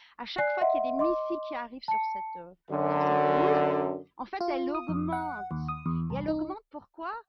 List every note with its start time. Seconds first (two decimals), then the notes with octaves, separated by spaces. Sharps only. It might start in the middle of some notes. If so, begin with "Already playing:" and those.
0.38 D5 G#5 F#6 C7
0.61 D#5 E5 F#5 C6
0.99 D#5 C6 D6
1.88 A5 C#7
2.70 F#2 D3
4.41 F4
4.75 D#6
4.88 F2
5.13 F#5
5.51 D#2
5.68 D#6
5.86 E2
6.10 C2
6.28 D#4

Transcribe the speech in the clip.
à chaque fois qu'il y a des missiles qui arrivent sur cette boule, en fait, elle augmente et elle augmente pourquoi?